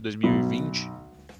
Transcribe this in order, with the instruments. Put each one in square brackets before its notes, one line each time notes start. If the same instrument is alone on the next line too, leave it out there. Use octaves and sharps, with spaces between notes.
[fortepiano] B1 B2